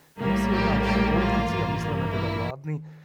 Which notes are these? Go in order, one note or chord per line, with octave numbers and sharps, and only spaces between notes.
A#1 A2 G3 A#3
G4
G4
F4
A1 G2 E3 A#3
E4